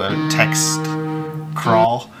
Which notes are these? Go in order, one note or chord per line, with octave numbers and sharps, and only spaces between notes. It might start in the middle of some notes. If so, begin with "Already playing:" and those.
D#3
F3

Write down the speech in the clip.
a text crawl.